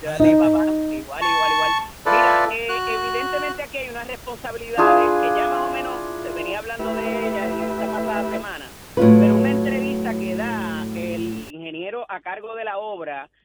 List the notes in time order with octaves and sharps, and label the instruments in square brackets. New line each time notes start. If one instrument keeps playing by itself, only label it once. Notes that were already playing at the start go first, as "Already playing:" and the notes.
[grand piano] D#4
[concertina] A5 C#6
E4 F4 A4 B4 D5
F#4 F#6
[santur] D4 E4 F4 G#4
[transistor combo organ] A3 E4 G4 B4 E5
[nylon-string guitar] A2 F#3 F4 B4